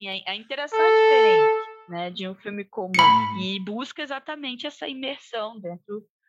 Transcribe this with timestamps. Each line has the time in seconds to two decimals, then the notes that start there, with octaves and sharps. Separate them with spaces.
0.73 A4
2.94 B5 C#7